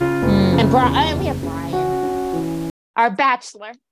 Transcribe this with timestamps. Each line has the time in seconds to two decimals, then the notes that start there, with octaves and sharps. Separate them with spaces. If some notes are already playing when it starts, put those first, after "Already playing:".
Already playing: C#3 F4
0.22 F#1
0.53 C#3
0.83 E2
1.13 F#1
1.43 C#3
1.73 C#4 F#4
2.03 C#4
2.33 E3